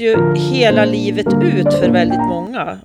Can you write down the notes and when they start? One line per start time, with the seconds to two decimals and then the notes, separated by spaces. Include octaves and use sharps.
0.14 D3 F3 D4 A#4
0.70 A#2 A#3 D4 C5
1.26 D3 G3 A#3 A#4
1.66 D5
1.74 C5
1.82 A#2 A#3 D4 A#4
2.10 G5
2.19 A#5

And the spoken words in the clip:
ju hela livet ut för väldigt många.